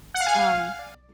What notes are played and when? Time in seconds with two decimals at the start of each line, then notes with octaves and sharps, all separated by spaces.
0.14 F#5
0.20 F5
0.26 G#5
0.32 F5